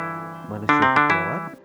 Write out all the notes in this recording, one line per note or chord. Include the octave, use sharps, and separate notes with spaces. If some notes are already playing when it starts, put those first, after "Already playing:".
Already playing: G2 D3 E3 E4
D3 D4
C3 C4
D3 D4
E3 E4